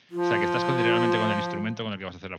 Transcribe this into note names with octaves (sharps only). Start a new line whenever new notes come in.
F3 F4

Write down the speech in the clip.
O sea, que estás realmente con el instrumento con el que vas a hacer la